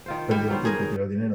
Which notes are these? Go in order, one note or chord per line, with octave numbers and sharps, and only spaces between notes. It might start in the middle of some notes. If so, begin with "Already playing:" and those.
D#3 F4 C5
G3
F#3 B3 C5
G#4 A#4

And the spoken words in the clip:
perdido el tiempo y tirar el dinero.